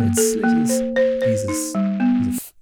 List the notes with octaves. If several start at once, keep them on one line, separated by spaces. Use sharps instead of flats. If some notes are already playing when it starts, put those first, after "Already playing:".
Already playing: A#3
A4
A#3
C5
C5
C5
D#4
G3
B3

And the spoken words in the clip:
letztlich ist dieses, diese,